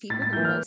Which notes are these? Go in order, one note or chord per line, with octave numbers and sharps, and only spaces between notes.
A2 A6
A6
E3 A#3 E4 G6
F6